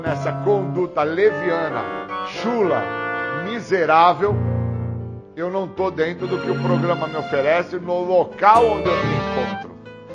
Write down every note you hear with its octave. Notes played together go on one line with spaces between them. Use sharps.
C#3
D4 G#4 A5
D#3 F#3 C#4 D4 F5
G2 F#3 C#6
D#2 F3 G3 G#3 E4 E5
F3 A#3 C#4 D4
F2 A#2
C#3 A#3 F6
F5
D#2 D#4 A4 D5
G3 C#5 D#5 C#6
A#2 D3 G#4
G5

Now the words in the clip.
nessa conduta leviana, chula, miserável, eu não estou dentro do que o programa me oferece no local onde eu me encontro.